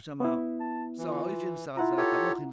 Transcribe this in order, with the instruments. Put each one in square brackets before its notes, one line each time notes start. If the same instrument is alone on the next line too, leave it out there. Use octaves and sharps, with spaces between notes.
[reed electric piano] B3 E4
[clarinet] A5
[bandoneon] E3 [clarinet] F4
[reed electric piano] E4 F#5 A#5 [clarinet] F4
[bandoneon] G4 A4 C#5